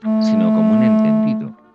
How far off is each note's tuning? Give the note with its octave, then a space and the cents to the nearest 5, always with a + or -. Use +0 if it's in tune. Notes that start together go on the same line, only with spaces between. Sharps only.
A3 -15